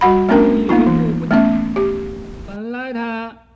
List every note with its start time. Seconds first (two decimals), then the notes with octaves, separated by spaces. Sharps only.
0.01 G3 F#4 F#5 B5
0.29 A3 B3 C#4 D4 A#4 G5
0.69 A#3 B3 D#4 F4
0.86 E3
1.31 A3 B3 C#4 E5
1.76 G4